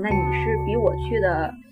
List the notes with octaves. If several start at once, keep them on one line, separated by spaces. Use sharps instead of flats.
D2 C#3 F#4 A5 C#7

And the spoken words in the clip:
那你是比我去的，